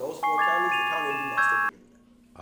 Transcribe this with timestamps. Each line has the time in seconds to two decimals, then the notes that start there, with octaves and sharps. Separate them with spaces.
0.23 G#5 C#6 C7
0.38 D6 G#6 A6 F7
0.70 A6 D#7 F7
1.11 E7
1.37 C#6 E6 G6 G#6